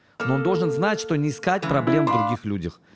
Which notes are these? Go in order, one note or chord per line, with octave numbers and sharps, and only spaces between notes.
A#3 A4 F6
C#3 E3 G#3
E4
D4 F5 B5 C6